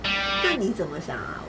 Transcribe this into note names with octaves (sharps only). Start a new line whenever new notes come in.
G3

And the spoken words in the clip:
那你怎么想啊？